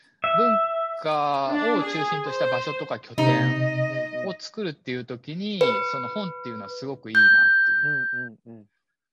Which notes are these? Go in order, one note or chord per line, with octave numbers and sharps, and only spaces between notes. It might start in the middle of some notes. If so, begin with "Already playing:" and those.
E5
D4
G#4
C5
C3 D#4 D#5
B4
G6